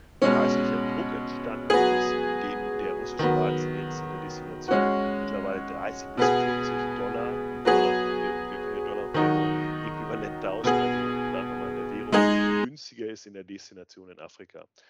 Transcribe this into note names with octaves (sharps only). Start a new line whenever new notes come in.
B2 G#3 C#4
F#3 B3 G#4
D#3 F#3 B3
G#3 C#4 F#4
B2 B3 G#4
F#3 B3 G#4
D#3 F#3 D#4 F#4
B2 B3 G#4
G#3 D#4 G#4